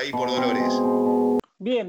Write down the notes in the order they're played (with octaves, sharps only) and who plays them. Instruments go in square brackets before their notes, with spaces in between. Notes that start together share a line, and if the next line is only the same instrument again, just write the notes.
[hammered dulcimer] B2
C4
G#3
B2
B2